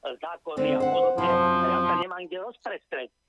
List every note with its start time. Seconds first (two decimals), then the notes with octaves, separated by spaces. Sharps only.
0.57 D#2 D3 C4
0.80 C5 F#5
1.18 F#2 C3 F3 E4